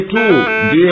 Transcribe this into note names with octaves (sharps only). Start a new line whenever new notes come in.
A3
B3
A3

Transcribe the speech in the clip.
tu ndiye